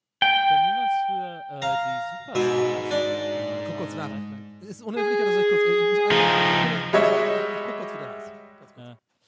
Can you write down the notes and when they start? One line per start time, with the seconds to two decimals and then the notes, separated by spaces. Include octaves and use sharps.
0.22 G5
1.62 F5 A#5
2.35 G#2 B2 E5
2.91 D4
4.97 G#4
6.11 F3 D#4
6.93 G3 G#3 F#4 C#5 D#5 E5